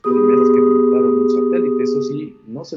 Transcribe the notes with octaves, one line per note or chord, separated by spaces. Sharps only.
B3 G4 G#4 D#6